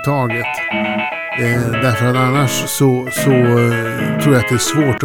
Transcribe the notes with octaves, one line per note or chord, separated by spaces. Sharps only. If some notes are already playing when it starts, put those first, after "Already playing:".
Already playing: E5
E5 G#5
F#5 A5
E5 G#5
A2 G#3 F#5 A5
F#5 A5
F#5 A5
E5 G#5
E5 G#5
E5
E2 C3
C#5 E5
A4 C#5
G#4 C5
C3 E3 G#3 A4 C#5
E5
C3 D#3 A3 C5 D#5
C5 D#5
A4 C#5
G#4 C5
A4 C#5
A4 C#5
G#2 D#3 A3 G#4 C5
E4 G#4
G#4 C5
F#4 A4
E4 G#4
E3 G#3 D#4 F#4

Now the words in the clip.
taget. Eh, därför att annars så, så eh, tror jag att det är svårt